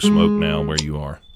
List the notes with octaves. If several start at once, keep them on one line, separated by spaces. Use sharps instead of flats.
G#3